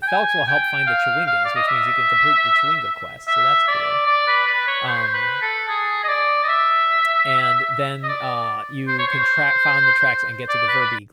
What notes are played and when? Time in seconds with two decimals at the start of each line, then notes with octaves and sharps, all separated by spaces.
0.02 G5
0.07 G#5
0.48 G5
0.87 F5
1.27 F5
1.45 D5
1.56 D#5
1.68 E5
3.27 E5
3.68 D5
4.07 D5
4.28 B4
4.47 B4
4.68 C#5
4.87 C5
5.14 B4
5.42 A4
5.68 G#4
6.04 D#5
6.08 D5
6.44 D#5
6.48 E5
8.03 D#5
8.09 D5
8.88 C5
8.99 C#5
9.08 C5
10.49 D5
10.69 B4
10.81 B4